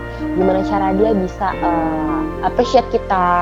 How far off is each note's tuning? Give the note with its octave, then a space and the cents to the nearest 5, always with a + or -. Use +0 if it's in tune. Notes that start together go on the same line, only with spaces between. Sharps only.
D#4 -25
D#4 +15